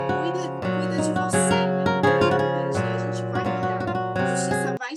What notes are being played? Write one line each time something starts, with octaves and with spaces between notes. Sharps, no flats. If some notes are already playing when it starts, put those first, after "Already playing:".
Already playing: C#3 F3
F#4
A#2 F#3
D#4
F#4
C#3 F#3 G#4
A#4
A#4
C#3 F3 G#4
F4
F#4
G#4
A#2 F#3
F#4
A#2 F#3 F4
F#4
F#4
F4
F#4
C3 F#3
G#4